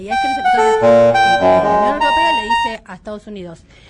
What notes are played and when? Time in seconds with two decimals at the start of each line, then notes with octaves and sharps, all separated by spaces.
0.11 G5
0.45 F#5
0.58 A4
0.82 A#2
1.14 G5
1.40 F#2
1.63 G#3
2.01 A#5
2.50 A#5